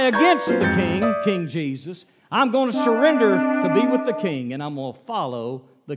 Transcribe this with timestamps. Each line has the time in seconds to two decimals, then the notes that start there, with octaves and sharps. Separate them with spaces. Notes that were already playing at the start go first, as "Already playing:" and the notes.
0.13 B4 D5 A#5 C#6 G6 G#6
0.47 F#3 A#3 B3 C#4 F4 C5
0.61 F2 G#2 F#3 G6 A6 C#7
1.02 D5 E5 D#6
2.73 C4 D4 D#5